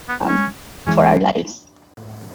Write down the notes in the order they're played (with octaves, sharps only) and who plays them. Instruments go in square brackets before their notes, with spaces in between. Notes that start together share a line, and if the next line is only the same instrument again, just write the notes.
[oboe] B3
C#4
[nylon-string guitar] E3 G#3 [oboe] C#4